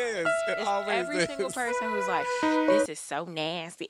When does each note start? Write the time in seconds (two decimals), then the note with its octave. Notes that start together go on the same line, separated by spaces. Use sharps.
0.25 E5 F6
1.67 B4
2.43 D#4
2.68 C#5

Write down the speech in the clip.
worst. It it's always every single person who's like, "This is so nasty.